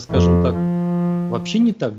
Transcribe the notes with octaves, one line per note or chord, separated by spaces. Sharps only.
F2
F3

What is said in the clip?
скажем так, вообще не так